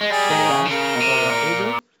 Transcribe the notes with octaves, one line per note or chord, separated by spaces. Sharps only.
G#3
G3 G#4
D#3
C#3
D3
C#3 A#4
B2
C3
A#2